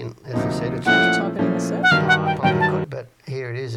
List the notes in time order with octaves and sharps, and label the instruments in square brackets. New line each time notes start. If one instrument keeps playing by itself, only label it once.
[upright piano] D2 C3 F3 A#3 D#4
[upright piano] A#2 F3 A3 C#4 E4 [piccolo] F#5
[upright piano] A#2 F3 A3 C#4 E4
[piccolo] F#5
[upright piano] G2 D#3 F#3 [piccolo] F5
[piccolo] F#5
G5
[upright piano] G2 D#3 F#3 [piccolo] G5
[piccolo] A5